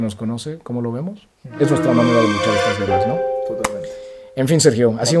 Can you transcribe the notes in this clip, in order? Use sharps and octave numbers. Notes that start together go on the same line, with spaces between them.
E3 D#4
C5 C#6 D6 G6
B4 C5 F5 D6 F#6 A6
G4 G#4 C5 G5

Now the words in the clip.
nos conoce, ¿cómo lo vemos? Es nuestra manera de luchar estas guerras, ¿no? Totalmente. En fin, Sergio, ha sido